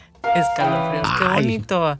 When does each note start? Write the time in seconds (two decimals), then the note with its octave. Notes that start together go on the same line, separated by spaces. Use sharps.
0.24 A#4 F5
0.60 E3 C#4 B4 G5 D#6